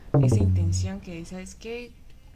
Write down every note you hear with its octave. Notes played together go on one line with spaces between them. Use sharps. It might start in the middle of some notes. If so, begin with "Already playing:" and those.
C#3
B2
G#2
F#2